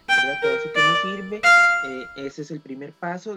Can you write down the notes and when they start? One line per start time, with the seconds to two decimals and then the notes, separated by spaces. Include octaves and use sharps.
0.09 G5
0.43 A#4
0.76 D5
1.44 F5